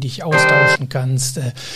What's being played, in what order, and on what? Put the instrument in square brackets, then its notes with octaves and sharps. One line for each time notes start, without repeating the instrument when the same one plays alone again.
[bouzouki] D#3 G3 D4 A4 [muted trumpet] C5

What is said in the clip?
dich austauschen kannst, äh,